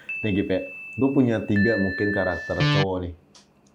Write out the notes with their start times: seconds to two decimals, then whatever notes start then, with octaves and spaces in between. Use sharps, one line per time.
0.09 E7
1.56 A6
2.60 D3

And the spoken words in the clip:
Nih Gip ya, gue punya tiga mungkin karakter cowok nih.